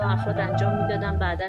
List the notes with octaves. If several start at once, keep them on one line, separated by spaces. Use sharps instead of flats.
A2 F#5 A5
E5 G5
E3
D5 F#5
A2 E5 G5
E3
E2